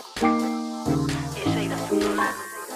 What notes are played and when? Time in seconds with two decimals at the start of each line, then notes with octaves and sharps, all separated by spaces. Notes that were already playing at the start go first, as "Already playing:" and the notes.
0.21 A#3 D#4 G5 D6 C7
0.86 D#2 C#3
1.45 A1
1.90 G#3 D#4 G4
2.18 C6 C#6 G6 A6 A#6